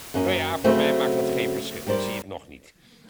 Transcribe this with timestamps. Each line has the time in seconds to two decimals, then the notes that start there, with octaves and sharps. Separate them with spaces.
0.14 F#2 A#3 C#4
0.64 C#3 F#3 A3 C4 F#4 C5
1.87 G3 A#3 C5 D5